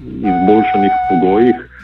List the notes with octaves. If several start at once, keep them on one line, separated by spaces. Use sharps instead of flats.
F#5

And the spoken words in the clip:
izboljšanih pogojih,